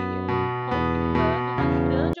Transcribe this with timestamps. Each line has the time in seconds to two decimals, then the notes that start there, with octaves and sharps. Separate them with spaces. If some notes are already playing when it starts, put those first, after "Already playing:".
Already playing: F#2 B3
0.28 B2
0.71 E2 B3
1.15 B2
1.58 E2 C#3